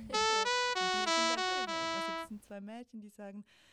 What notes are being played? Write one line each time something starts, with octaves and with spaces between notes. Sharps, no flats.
A4
B4
F#4
E4
F#4
E4